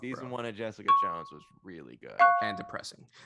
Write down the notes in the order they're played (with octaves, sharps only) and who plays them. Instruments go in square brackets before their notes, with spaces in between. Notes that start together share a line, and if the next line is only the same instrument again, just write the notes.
[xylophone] C#6
F5 C#6 F#6